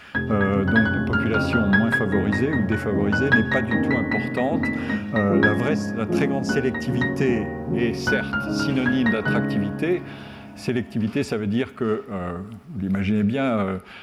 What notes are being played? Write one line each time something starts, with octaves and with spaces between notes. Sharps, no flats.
F1 G#6
G#6
F2 C#3
F#6
G#6
F#6
F1
F6
F2 C#3 F6
F6
F1 G#6
G#6
F2 D#3 A#6
A#6
F1 A#6
F#6
F2 D#3
F#6
F1 G#6
A#6
F2 D#3 A#3 C#4 A#6
B6
F1 B6
A#6
F2 D#3 A#3 C#4
B6
G#2 A#6
A#6
F3 G#3 C#4 F4
G#6
G#2
F3 G#3 C#4 F4
D#2 F#6
A#6
C#3 F#3
A#6
D#2
C#3 F#3
C#2 F#6
F6
C#3 G#3 D#4
F6
C#2 G#6
A#6
C#3 G#3 D#4 F#6